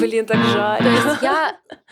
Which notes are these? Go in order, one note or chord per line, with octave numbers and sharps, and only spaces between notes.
A#2
A#2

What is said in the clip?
Блин, так жаль. То есть я...